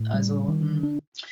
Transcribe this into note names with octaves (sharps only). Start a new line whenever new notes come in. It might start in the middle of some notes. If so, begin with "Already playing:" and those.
Already playing: A2
G3
D#3
D4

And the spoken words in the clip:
Also mh.